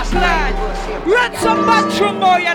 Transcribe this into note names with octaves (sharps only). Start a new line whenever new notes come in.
F#3 G4
A2 C#3 G3 E4 D5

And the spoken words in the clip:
clad. Run some bathroom, boy, you